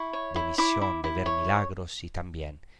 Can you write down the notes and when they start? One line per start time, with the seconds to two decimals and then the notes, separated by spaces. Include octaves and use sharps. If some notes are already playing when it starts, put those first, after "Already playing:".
Already playing: E4 C#6
0.13 C#5
0.36 E4
0.58 E4 D6
0.81 E4
1.04 E4
1.26 C#5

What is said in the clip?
de misión, de ver milagros y también